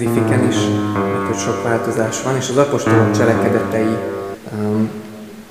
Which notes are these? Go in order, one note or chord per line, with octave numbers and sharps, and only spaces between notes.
A#2
A2
G#2
A2
G#2
G2
A2
G#2
G2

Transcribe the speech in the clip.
ifiken is, mert hogy sok változás van, és az apostolok cselekedetei um,